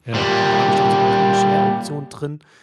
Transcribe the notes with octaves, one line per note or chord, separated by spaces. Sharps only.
A#2 G3